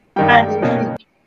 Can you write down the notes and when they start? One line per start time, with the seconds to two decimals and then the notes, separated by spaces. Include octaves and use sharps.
0.16 G2 D#3 G3 G5
0.62 B2 A#3 C#4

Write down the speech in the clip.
magnifique.